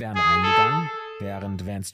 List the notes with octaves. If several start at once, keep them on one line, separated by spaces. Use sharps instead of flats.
G#4
A4